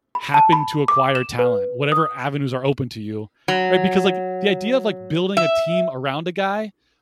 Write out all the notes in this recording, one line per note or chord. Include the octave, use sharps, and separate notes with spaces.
B5
A5
B5
D6
E7
B4
D#6
F#3
E5